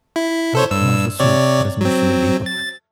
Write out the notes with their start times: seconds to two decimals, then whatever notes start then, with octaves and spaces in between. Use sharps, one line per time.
0.16 E4
0.55 A4 C5 C#5
0.71 G2 E6
1.20 C3 C#5 D5
1.81 F#3 C4
2.46 A6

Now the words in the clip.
Ali možda su razmišljali da ipak